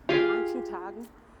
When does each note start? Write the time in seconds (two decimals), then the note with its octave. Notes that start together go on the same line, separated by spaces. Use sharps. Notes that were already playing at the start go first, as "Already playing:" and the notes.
0.09 F4 G4 G#4 F5